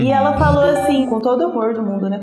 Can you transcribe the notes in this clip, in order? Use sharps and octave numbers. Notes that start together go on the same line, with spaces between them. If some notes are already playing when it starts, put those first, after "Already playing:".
G5
E2 C#3 E3
F4 D5
G5
B3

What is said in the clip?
E ela falou assim, com todo o amor do mundo, né?